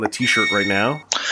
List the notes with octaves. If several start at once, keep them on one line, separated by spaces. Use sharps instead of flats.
A#6 C#7